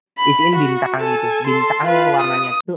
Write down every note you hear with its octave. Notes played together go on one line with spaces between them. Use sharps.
B5
F#4
A4 G#5
A4 C6
F4 B4
D#6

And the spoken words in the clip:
isiin bintang gitu. Bintang yang warnanya tuh